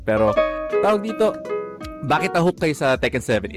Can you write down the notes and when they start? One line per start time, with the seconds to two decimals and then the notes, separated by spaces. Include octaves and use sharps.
0.17 C#5
0.27 D5
0.36 D#4 C#5 D#5
0.72 G#4 B4
1.09 D#4
1.45 G#4 B4
1.80 D#4
2.17 F#4 A#4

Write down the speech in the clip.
Pero, tawag dito, bakit na-hook kayo sa Tekken 7?